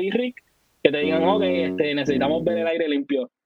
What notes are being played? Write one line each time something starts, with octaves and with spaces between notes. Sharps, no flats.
F#2
B1
A2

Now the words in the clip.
y Rick, que te digan, ok, este, necesitamos ver el aire limpio.